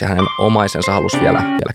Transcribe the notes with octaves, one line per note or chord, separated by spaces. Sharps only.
C6 D6
C5
C#3 D4 G4
C#4 F#4 G5 F6